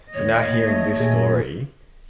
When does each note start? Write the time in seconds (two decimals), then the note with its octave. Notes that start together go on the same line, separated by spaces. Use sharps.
0.14 D#2 A2 C#5 D#5
0.66 A3
1.00 A#2 G#4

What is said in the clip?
But now hearing this story,